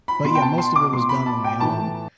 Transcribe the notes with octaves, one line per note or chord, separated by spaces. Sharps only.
B5
B2 C6
G5
A5
C6
D6
B2 C6
B5
A5
G5
A2 E3 A5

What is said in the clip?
but yeah, most of it was done on my own,